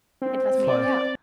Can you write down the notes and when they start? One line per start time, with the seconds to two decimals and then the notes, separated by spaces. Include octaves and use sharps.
0.22 C4
0.67 D5